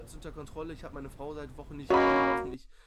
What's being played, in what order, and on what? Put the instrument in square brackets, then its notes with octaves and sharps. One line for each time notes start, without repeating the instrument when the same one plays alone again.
[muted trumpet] A#3 [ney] C#4 [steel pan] F#4 [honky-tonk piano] C#5 D#5 B5